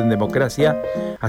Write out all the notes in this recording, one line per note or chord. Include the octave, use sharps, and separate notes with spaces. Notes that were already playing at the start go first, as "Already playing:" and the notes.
Already playing: D5 F5
F3 G#3
A#2 C5 D#5
C5 D#5
F3 G#3